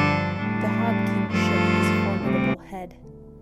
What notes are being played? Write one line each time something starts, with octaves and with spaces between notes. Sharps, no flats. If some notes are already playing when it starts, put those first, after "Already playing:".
Already playing: G2 D3 F3 D4 A4
A2 G3 D4
G2 F3 A3 F4 A4
D2 C3 G3